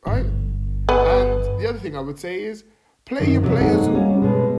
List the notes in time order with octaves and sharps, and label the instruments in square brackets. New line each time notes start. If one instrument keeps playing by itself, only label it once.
[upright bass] G1
[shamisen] B3
[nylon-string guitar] F#2 D#3
F2 C3 F#3
G#3 C4 D#4 F#4 G#4 A4
G3 C#4
B2 G#3